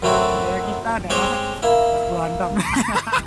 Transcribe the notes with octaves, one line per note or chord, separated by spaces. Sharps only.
F#2 A2 F#3 C4 E4 F#4
G#3 C4 G4 C5 C#5 D#5
A#3 E4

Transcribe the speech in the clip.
Budaya kita adalah batu hantam.